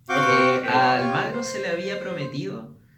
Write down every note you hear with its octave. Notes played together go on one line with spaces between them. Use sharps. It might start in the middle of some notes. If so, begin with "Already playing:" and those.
C4 F#4 F5 C#6 D6 G6
C4 G5
C#5 F5
F4 G4 C#5
C5